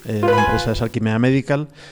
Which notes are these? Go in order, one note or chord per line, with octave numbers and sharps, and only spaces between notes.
F4 B4 G#5 B5